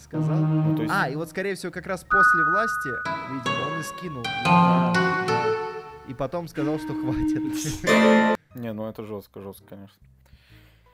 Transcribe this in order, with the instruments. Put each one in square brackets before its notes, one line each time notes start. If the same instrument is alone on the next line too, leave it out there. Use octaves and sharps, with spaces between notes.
[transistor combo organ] D#3
[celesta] D#6 F#6
[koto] E4
C#5
G5
F3
F#4
A4
[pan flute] D#4
[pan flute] A3 [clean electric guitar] A4 C5 [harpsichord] D5 D#5